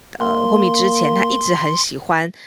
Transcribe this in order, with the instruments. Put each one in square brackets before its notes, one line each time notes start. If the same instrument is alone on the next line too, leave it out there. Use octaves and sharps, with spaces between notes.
[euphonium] A#3 [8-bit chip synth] C6